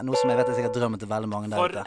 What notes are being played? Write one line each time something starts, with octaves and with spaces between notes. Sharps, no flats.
B4 C#5 A5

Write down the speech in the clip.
Noe som jeg vet er sikkert drømmen til veldig mange der ute.